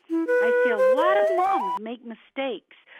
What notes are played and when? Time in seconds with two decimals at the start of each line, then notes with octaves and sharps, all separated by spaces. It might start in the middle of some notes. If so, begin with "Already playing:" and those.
0.10 E4
0.27 B4
0.77 C5
0.97 C5
1.02 D#5
1.28 E5
1.38 F#5
1.44 G5
1.60 B5